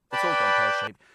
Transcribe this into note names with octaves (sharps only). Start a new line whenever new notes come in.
B4 D5 G5 A5 B5